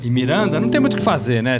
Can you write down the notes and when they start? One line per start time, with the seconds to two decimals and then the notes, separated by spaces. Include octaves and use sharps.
0.16 B2
0.35 G#3 B3 D4
0.57 B2
0.78 G#3 B3 D4
0.99 G2